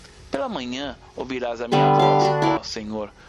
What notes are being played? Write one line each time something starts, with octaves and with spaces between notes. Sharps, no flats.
D3 G3 B3 B4
G4 F5
D4 F#4
E4 D5